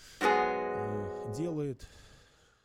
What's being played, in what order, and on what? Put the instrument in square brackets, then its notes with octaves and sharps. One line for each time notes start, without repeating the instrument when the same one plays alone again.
[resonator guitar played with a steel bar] G#2 F#3 G#3 B3 G#4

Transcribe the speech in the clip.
э, делает